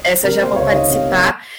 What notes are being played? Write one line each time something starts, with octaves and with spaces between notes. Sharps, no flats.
C3 A#4
A#3 C5
C#2 C#5
F5
D#3 D#5
C3 F5
A#3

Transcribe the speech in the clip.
Essa já vou participar.